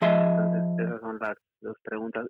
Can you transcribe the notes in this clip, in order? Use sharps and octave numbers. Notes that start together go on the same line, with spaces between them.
F3 G#4 D#5 E5 C6